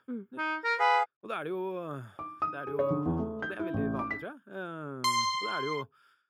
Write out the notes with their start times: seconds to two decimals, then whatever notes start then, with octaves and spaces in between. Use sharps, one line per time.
0.38 D#4
0.65 A#4
0.79 G#4 B4 F5
2.19 D6
2.42 D#6
2.67 G#4
2.79 C#5
2.90 D3
3.06 E2
3.19 A3
3.42 G6
3.59 E4
3.74 A1
3.99 D6
4.11 B6
5.04 C6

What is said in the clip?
Mm. Ja. Og da er det jo det er det jo Og det er veldig vanlig, tror jeg. Eh, og det er det jo